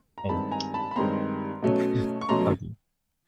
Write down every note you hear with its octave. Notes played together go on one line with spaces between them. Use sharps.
A#5
G2 D#3 G#3 C4 A5 B5
G#5 A#5
A5 B5
B5
G2 D#3 G#3 C4 A#5 C6
B2 F#3 A3 C#4
C#6
B2 F#3 A3 C#4 A#5 C6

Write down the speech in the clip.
哎，到底